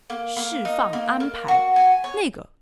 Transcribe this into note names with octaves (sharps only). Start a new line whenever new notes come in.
A#3
A#3
D#4
A#3
A#3
F#4
G#5
C#5